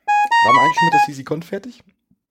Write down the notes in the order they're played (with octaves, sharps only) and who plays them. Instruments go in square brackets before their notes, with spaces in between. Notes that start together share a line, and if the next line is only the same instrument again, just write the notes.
[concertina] G#5
A#5
C#6
B5
A#5
G#5